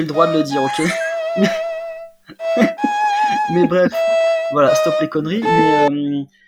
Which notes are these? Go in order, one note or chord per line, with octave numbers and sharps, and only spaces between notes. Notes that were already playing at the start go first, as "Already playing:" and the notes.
D#5
G#5
E5
E5
G#5
E5
D#5
A4